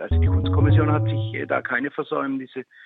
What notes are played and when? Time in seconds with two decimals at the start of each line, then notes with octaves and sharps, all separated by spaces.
0.11 E2
0.27 F#2
0.44 F#2
0.61 A2
0.69 G#2
0.78 A2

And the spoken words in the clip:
Also die Kunstkommission hat sich äh, da keine Versäumnisse